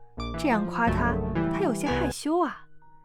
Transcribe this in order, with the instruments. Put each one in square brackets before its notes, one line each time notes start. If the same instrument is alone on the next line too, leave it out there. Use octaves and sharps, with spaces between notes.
[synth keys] A#1 D6
E3
F3
A#1 F#2 C#3 A3 A4
E3 G3
C2 B3 G#5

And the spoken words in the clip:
这样夸他，他有些害羞啊，